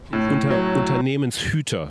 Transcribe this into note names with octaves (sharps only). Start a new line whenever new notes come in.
A2
F#3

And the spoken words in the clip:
Unter Unternehmenshüter.